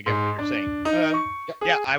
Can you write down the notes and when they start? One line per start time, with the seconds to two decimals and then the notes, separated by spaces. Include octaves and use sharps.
0.06 G#2
0.38 D4
0.85 D#4
1.14 C#6
1.61 G#4